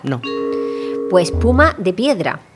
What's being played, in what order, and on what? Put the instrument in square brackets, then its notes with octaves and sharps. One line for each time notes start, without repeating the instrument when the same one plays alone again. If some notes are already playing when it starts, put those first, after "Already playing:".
[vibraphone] C#4 G#4 A#4
[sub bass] E2